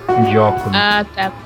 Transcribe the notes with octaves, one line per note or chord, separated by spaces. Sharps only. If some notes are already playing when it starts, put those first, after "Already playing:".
F#4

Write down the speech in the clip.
de óculos. Ah, tá.